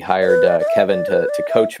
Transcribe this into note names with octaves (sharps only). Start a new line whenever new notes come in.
D5
B4
D5
D5
E5
D5
B4
D5
E5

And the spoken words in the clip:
hired uh, Kevin to to coach